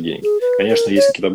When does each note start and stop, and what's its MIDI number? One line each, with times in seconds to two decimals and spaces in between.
0.23 0.38 68
0.41 0.64 71
0.69 0.86 70
0.96 1.09 73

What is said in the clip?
деньги. Конечно, есть какие-то